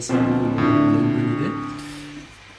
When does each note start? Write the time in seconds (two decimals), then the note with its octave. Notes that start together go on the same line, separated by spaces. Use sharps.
0.09 D2 B2 F3 C4
0.58 A2 D3 D4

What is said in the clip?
cerveau au moment où on a une bonne idée.